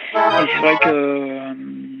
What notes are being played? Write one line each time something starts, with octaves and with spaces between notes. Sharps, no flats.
G#3 A3 E4 A4
C3 G#3 E4 D#6 G6
D2 A#4
G#3 A5 B5 C#6
A2 A4 C#5 F5